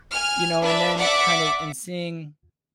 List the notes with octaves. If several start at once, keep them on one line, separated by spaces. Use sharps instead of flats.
G#5 F6
D4 B4 D5 E5
D5 E5 F#5 D6